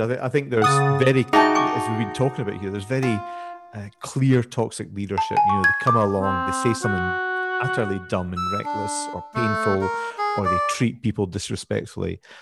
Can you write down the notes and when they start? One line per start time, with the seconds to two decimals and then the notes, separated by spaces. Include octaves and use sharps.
0.62 C#3 F#5 D#6 A6
1.33 D#4 F#4 G#4 E5 G5 A5
1.55 G#5 C#6 D6
3.03 F4
5.18 A5
5.37 G#5
5.49 C#6
5.64 G#6
5.87 D6
6.20 C4
6.83 F#4
8.37 E6
8.64 D4
9.34 A3
9.81 A#4
10.18 G#4
10.45 D5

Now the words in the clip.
I, th- I think there's very, as we've been talking about here, there's very clear toxic leadership. You know, they come along, they say something utterly dumb and reckless or painful, or they treat people disrespectfully,